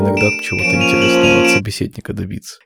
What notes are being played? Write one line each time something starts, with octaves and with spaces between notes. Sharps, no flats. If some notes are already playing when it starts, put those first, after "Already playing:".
Already playing: A3 D4 G4 A#4
D7 E7
F3 A#3 C#4 D7 E7
D#7 F7
E7 F#7
D#7 F7
D7 E7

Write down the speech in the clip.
иногда чего-то интересного от собеседника добиться.